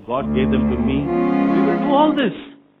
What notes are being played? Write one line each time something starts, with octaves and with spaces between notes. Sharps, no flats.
D2
F3 G#3 B3 C#4 F4